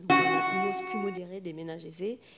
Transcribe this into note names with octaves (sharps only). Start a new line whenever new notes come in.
F#4